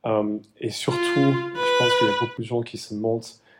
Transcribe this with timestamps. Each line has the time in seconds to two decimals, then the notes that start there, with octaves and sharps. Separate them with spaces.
0.88 F4
1.57 B4